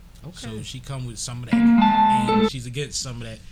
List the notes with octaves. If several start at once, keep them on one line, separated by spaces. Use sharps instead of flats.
A#3
G#3 A5
A3 A4